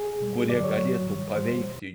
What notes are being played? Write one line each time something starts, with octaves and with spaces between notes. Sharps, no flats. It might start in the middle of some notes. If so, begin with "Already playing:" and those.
Already playing: G#4
B2 G3
G2 D3 F#3 D5
C#5
A2 F#3 C#5
G2 D#3 G3
A2 E3 G3 C5
B2 C5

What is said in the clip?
kurie galėtų paveikti